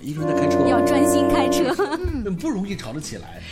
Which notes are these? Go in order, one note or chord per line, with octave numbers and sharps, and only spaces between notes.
F#2 D4 F4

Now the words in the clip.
一个人在开车，要专心开车，不容易吵得起来。